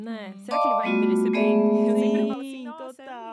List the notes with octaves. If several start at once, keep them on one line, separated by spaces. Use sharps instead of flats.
D5 D#5 F5 A5 C6 D6
G3 A3 B3 F4 F#4
G#3 A3 B3 G#4 D5 E5